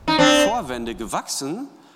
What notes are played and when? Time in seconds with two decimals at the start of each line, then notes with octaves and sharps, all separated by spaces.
0.08 D#4
0.19 C4 D4